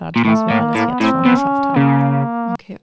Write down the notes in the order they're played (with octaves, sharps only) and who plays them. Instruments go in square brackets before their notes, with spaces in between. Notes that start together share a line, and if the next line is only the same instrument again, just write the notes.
[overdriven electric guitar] A#2
[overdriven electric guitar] A2 [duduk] A3
[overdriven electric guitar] A2 [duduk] A#3
[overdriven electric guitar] A2 [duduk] A#3
[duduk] B3
[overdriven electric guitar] A2 [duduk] C4
[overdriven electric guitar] B2
[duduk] C#4
[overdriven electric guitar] C#3 [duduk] A#3